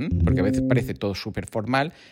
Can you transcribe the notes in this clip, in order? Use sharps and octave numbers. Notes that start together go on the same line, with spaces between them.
F2
E2
C3